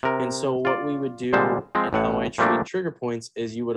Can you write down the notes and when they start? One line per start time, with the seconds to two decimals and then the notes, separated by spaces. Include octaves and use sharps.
0.03 C3 A#4
0.65 F4 D5
1.33 A#2 D3 G3 G#3 C5 A5
1.75 F3 G#3 C4
1.93 A1 A2 F#5
2.38 A#2 F3 G3 A3 A#3 D4